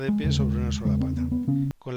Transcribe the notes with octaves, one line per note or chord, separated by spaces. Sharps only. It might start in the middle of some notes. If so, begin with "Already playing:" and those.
G#3
D#2 C#3 G#3
G#3
E2 C#3 G#3
C4
B3
B3
C#3 C#4